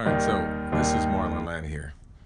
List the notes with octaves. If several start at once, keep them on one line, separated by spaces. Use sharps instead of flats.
D#2 D#3 G3 D#4
D#2 D#3 G3 D#4